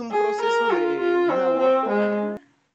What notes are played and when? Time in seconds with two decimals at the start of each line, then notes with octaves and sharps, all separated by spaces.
0.11 G#4
0.41 A#4
0.70 F4
1.00 F4
1.30 C4
1.59 C4
1.89 G#3